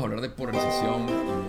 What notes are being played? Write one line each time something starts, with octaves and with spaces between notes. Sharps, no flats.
B3
G4 C5 D#5
A#3
C4 E4
G4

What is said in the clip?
a hablar de polarización y de